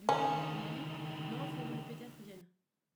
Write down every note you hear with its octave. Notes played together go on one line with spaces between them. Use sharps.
C#2 D#3 C#4